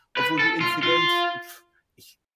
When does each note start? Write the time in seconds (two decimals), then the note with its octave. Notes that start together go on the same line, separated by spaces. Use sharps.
0.17 B4
0.40 A4
0.61 F4
0.83 F4